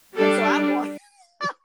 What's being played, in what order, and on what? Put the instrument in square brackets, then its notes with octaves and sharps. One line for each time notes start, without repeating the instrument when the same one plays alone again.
[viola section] G3 D4 A4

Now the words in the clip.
And so I wanted.